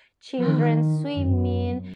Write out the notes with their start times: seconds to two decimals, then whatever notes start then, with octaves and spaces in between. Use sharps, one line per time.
0.38 F3
0.46 D#3
1.16 F#2